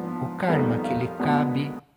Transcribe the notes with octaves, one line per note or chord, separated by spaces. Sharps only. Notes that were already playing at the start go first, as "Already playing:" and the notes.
Already playing: G#2 F3 B3 D4
F2 D#3 G3 B3
F5
B2 G#3 B3 D4